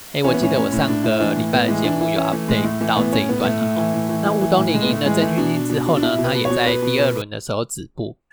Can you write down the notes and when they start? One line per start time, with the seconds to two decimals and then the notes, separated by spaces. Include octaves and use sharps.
0.24 E3 C#4
0.33 B3
0.40 A2 C#4
0.56 A2 C#4
0.73 A2
0.88 A2 D4
1.04 A2 E4
1.20 E3 D4
1.37 A2
1.53 A2 B3
1.68 E3 G#3
1.84 E3 D4
1.96 D4
2.01 E3 E4
2.16 E3 C#4
2.32 E3 A3
2.48 A2 G#3
2.64 A2 A3
2.81 E3 A3
2.97 A2 B3
3.13 A2 C#4
3.29 A2 B3
3.41 B3
3.45 A2 A3
3.62 A2
3.77 E3
3.94 A2
4.09 E3
4.25 E3
4.41 E3
4.57 A2
4.74 A2 G#3
4.82 B3
4.89 A2 A3
5.06 E3 G#3
5.22 E3 A3
5.38 B2 D4
5.54 B2
5.70 B2
5.86 B2
5.96 D4
6.02 B2 E4
6.18 B2
6.24 B4
6.35 B2
6.45 C#5
6.50 B2
6.66 B2 B4
6.82 B2
6.99 B2